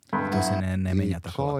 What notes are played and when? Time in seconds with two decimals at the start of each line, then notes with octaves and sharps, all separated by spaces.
0.13 G2
0.32 F#3 B3 E4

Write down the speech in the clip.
To se ne, ne menja I tako to lako.